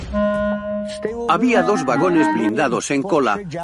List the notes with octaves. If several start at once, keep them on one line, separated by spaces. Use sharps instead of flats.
G#3
B3
C4
C#4
D#4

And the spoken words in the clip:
Había dos vagones blindados en cola